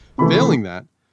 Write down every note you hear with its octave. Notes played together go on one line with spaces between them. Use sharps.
C3 E3 A3 B5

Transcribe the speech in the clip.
Failing that,